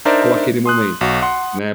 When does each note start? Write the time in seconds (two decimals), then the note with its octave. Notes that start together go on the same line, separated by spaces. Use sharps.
0.05 D4 D#4 A#4 C5 D5 E5
0.66 C6 D#6 F#6
1.01 B1 F#4
1.22 F#5 C6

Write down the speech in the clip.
com aquele momento. Né?